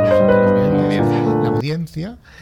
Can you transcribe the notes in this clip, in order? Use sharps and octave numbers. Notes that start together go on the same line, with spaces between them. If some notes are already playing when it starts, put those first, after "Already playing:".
Already playing: G2 D#5
C5
G3
B4
G2
D3
A#2
A3